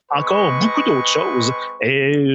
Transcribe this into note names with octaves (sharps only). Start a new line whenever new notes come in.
G#3 C4 B4 D#5 C#6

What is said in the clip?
encore beaucoup d'autres choses. Et